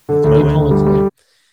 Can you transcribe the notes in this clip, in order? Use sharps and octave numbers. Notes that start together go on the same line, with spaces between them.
D3
D2
D2
D2
G3
G3